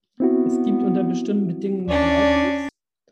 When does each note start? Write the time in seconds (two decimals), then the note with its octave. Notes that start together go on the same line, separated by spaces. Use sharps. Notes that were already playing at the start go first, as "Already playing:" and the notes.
0.20 B3 C4 E4 F#4
1.88 D#2 C#4 D4 D5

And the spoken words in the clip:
Es gibt unter bestimmten Bedingungen eine Erlaubnis,